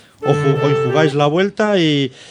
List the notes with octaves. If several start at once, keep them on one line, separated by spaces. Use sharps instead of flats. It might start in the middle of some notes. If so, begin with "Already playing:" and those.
D3 A4
C3 A4
G4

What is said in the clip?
Ojo, hoy jugáis la vuelta y,